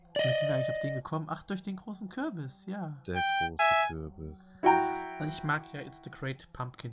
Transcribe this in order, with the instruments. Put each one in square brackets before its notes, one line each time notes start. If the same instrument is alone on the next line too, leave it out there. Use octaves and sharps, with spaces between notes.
[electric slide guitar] D5 D#5
[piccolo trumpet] G5
[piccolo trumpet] E5 [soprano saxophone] G#5
[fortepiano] E4 F#4 E5 G5 A#5